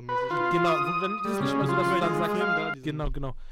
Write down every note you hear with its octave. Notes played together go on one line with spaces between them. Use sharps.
B4
F4
D#6
G3
C#3
F4
G#3
F5